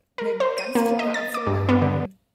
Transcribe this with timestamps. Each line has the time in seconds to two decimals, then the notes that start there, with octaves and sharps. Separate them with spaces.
0.18 A#4
0.40 C5
0.58 D#7
0.75 A#3
0.99 D#5
1.14 A6
1.34 D6
1.47 G2
1.69 B3
1.82 D3